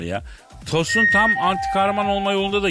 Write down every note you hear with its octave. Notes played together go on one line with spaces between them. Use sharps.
A#6
G5